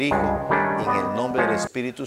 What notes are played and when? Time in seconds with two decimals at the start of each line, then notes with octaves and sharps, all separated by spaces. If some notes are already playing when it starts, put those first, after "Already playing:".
0.11 C#2 G2 G#3
0.49 D#3 G3 A3 C#4 D4
0.87 B3 D5 D#5
1.38 F3 G#3 G#4 C#5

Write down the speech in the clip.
Hijo y en el nombre del Espíritu